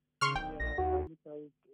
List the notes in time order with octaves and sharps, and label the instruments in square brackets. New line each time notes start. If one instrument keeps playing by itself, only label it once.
[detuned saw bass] C#3 [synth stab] C6 C#6 F6
[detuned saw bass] D1 [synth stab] G5
[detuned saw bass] A#1 [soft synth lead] A#6
[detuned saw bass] D#2 [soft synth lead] F#4